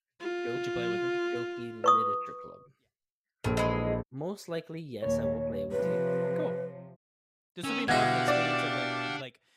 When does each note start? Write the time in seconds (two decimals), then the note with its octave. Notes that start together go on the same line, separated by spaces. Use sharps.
0.20 F4
1.84 B4 C#6 D#6
3.44 A#1 D#3 A4
3.57 E3 G#3
5.02 D#2 A#2 C#5
5.72 C3 F3 B4
7.64 D#3 C#4 E6
7.88 B2 D3 E4 G4 F5 F#5 G#6 A#6
8.28 D4 D5